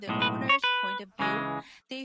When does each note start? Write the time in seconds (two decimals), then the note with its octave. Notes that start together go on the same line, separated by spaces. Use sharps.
0.08 B1 A2 G#3
0.22 B4
0.49 C#5
0.64 B4
1.19 C#2 C#3 E3 G#3